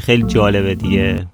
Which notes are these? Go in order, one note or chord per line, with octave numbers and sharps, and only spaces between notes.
B1 A#2 F#3 A3
D#2 D3 G3 A#3